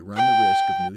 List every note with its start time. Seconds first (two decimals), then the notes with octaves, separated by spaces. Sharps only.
0.16 G5